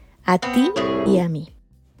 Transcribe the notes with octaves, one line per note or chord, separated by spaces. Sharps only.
B3 C4
C2 A2 G#4 C#5
C2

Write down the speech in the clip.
a ti y a mí.